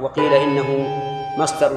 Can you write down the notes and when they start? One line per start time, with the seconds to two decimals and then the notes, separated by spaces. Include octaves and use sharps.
0.18 D3 G#4 A4 B4 G#5
0.79 G5